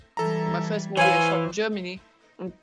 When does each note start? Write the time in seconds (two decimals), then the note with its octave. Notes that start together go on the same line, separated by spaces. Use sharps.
0.17 E3 G3 A4 A#5
0.97 E3 C5 C#5 F5 G#5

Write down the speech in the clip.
my first movie I shot in Germany,